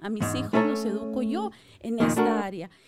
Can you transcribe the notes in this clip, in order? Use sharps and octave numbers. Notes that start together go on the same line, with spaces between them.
E2 G#2
A3 C#4 A4 C#5 A#5
F2 A#2 D#3 A#3
A3 D4 F#4 A#4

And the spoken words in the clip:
A mis hijos los educo yo en esta área.